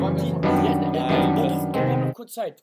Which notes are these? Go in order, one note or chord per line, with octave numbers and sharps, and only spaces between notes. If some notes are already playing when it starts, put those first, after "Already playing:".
Already playing: F#2 C#3 E3 A3 C4
F#2 D#3 G3 B3 D4
F#2 D#3 G3 B3 D4
C3 D#3 G#3 C4